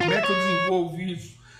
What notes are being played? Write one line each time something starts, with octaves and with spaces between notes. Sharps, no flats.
F4
A#4
E5
C#5